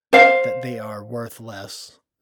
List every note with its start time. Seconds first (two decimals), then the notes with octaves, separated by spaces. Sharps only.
0.13 C5 F5